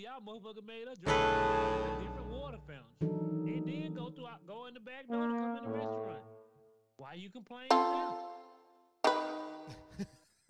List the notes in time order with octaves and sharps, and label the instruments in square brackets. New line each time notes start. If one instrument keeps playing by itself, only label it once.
[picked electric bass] B1 D3 [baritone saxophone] A2 [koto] D#3 A4 B4 [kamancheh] G#4 A5
[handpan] D#3 E3 F#3 D4 D#4 A4
[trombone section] A#3
A2
[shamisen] C4 F4 A4
D#3 B4